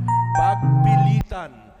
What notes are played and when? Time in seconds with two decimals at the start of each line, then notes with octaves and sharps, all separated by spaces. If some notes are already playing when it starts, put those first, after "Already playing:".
Already playing: A#2 F3
0.08 A#5
0.35 G5
0.63 C3 D#3